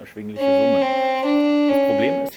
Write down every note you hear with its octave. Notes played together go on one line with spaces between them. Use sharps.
C#4
C4
D4
C#4